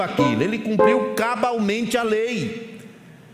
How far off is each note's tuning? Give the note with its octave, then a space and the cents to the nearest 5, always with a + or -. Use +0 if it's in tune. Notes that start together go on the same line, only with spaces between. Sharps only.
D4 -5 B4 +20
A4 -45 C5 +5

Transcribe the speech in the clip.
aquilo, ele cumpriu cabalmente a lei.